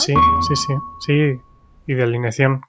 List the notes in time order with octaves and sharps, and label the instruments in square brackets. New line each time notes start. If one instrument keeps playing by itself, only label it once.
[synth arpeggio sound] E2 [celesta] C#6